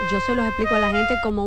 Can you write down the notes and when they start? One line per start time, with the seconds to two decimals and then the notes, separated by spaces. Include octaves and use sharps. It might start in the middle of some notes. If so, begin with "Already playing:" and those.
Already playing: C5
0.36 C5
0.64 D#5
0.93 F5